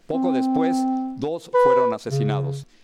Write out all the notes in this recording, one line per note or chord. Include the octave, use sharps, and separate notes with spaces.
C4
B4
C#3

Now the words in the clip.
Poco después, dos fueron asesinados.